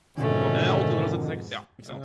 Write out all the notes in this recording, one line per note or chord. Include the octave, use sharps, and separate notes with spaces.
F2 G#2 B2 D3 D#3 A3 C#4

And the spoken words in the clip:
siden du var på Eh, 876. Ja, ikke sant.